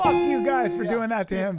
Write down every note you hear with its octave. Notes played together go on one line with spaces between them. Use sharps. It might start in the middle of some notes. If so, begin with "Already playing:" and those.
F4 G#5